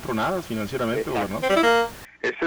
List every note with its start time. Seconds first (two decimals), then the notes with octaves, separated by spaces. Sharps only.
1.43 C4
1.50 G3
1.56 E4
1.63 A#3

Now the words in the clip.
tronadas financieramente, gobernador. Esa